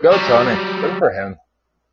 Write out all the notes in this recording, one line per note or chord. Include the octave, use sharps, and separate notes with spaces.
F#3 G3